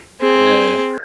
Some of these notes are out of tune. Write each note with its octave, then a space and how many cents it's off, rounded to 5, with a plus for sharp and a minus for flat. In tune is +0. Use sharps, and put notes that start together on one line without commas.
C4 +0 G#4 +0